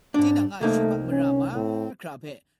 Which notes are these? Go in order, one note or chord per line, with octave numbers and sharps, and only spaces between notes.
G#2 D4
C2 A3 A#3 D#4
C#4
A2